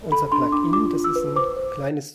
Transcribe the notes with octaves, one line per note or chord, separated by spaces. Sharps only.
A4 B5
D4 C6
D4 D6
F4 D6
F4
E6
B4
C5 D6
C5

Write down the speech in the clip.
unser Plugin, das ist ein kleines